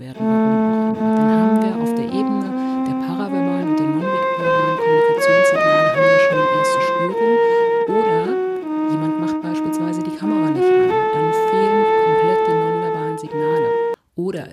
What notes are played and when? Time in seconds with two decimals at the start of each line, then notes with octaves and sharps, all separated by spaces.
0.19 A3
0.97 A3
1.74 A#3
2.13 C4
2.51 C4
3.27 C#4
3.66 D#4
4.05 C5
4.43 C5
4.82 A#4
5.21 C#5
5.59 D#5
5.98 C#5
6.36 C5
7.13 A#4
7.90 A4
8.29 F#4
8.67 D#4
9.44 D#4
10.21 D#4
10.60 F#4
10.98 A4
13.30 A#4